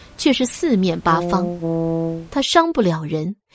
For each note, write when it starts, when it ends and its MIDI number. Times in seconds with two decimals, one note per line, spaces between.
1.06 1.55 53
1.62 2.24 52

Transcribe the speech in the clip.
却是四面八方，他伤不了人，